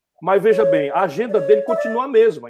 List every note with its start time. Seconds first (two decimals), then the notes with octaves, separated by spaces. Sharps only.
0.50 C#5
1.29 D5
1.34 C#5
1.68 E5
1.77 D5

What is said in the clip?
Mas veja bem, a agenda dele continua a mesma.